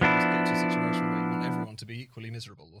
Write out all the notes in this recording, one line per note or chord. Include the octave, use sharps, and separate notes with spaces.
F3 B3 D4 E4